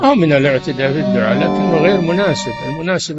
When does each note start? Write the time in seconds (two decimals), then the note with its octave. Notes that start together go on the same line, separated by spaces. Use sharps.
0.10 C#6
0.43 F#3
0.97 G3 B3 D#5
1.32 D#2 D3 D5
2.07 A#5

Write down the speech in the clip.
هو من الاعتداء في الدعاء لكنه غير مناسب. المناسب